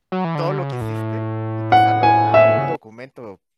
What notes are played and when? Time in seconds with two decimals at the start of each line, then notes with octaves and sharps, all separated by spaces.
0.12 F#3
0.24 E3
0.35 D3
0.58 C#3
0.72 B2
0.81 A2
1.72 F#5
2.03 G#5
2.34 E5
2.58 C#3